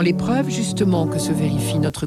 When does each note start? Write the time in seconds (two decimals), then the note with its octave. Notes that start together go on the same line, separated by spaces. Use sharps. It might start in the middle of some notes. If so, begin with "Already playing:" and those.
Already playing: D3 F#3
0.15 D3
0.42 F#3
0.69 A2
0.96 D4
1.23 A#3
1.50 D4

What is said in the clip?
l'épreuve justement que se vérifie notre